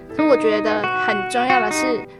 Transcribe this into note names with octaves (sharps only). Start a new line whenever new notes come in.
D#4
F#4
F#4
D#4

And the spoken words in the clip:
所以我觉得很重要的是。